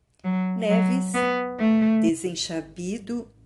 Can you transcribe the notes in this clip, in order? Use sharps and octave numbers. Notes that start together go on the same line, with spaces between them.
F#3
F#3
B3
A3